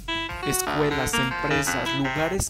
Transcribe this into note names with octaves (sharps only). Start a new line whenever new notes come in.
E4
F3
F#4
D2
D3
A#3
F3
C#3
F2
E4
C3